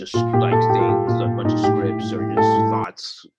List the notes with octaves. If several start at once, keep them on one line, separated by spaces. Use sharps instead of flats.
A#2 F4
A#2 G4
A#2 A4
A#2 G4
F4
A#2 G4
A#2 F4
A#2
A#2 D#4
A2 G4
A2
A2
A2
A2 A4
A2